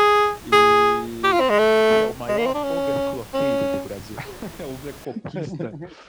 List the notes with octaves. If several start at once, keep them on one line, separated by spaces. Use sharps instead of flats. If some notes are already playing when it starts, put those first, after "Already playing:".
Already playing: G#4
G#4
G4
F4
C4
G#3
A3
G#3
A#3
C4
D4
C#4
C#4